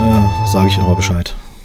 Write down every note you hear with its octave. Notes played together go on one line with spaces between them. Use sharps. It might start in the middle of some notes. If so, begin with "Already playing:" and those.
Already playing: E2 A5
A2
G2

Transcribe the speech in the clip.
äh, sage ich immer Bescheid.